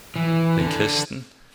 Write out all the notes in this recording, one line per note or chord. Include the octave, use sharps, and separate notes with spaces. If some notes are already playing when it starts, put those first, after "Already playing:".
E3
D3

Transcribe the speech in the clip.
en kristen